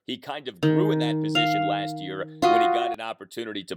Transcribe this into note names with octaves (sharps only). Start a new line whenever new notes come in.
D#3
F5
F4 F#4 D#5